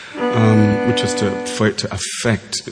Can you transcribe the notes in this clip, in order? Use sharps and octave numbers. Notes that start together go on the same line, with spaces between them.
B3 D4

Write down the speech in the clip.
um, which was to, for it to affect